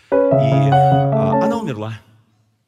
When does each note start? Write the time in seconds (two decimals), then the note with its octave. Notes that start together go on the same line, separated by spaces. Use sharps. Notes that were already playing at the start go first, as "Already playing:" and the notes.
0.12 C#4 B4
0.31 C#3 E5
0.52 C#3
0.72 C#4 F#5
0.92 C#3
1.12 A3 E5
1.32 C#4 A5